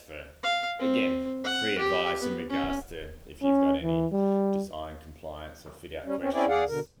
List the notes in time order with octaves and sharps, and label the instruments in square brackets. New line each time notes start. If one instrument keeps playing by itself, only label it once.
[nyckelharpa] F5
C4
F#5
G4
B3
C#4
[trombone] C#4
E3
G3
[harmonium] G3 C#4
C4 C#4
C4 C#4 E4 G#4 D5
G#4 D5 F5 F#5
B2 D3 A#4